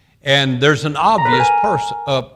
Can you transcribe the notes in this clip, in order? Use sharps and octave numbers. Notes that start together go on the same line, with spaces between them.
A#5
B4
A#4
G#5